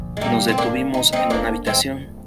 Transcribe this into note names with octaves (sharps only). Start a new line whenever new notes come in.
G#3
G3 A#3
C4
A#3 D4
D#4
C4 D#4
A#3 D4
G#3 C4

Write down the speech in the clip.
nos detuvimos en una habitación.